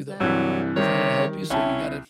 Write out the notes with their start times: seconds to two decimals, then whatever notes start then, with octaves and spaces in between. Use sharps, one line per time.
0.20 C2 G2 C3 E3 F#3 E6
0.76 C3 D#3 G3 G4 C#5
1.50 C2 C#4 E4 E5 G5 A5